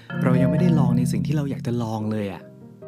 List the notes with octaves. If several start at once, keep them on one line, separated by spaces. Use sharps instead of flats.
C#3 F3 A#3
F2 B4 D#5
C#3 F3 A#3